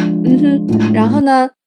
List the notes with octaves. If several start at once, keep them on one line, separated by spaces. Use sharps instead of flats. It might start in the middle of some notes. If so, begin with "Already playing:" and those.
Already playing: F3 G#3 D4 F4
F3 G#3 D4 F4
A2 G#3 D4 F4